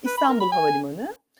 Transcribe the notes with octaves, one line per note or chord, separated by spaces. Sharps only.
B4
B5
A#4
B5
G#5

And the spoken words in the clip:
İstanbul Havalimanı.